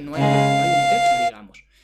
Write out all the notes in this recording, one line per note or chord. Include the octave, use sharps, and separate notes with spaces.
C#3 G#3 F5